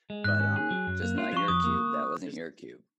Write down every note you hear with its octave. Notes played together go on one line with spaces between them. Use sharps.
G#3
G#2 F#6
C#4
G#4
F#3
F#2
A#3
F4
F3 C#6
F2 D#6
A#3